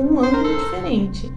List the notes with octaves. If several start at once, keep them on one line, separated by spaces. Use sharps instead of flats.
C5
A#4
A4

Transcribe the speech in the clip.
um ângulo diferente.